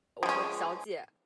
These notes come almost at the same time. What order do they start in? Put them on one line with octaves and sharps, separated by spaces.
F3 G#3 C#4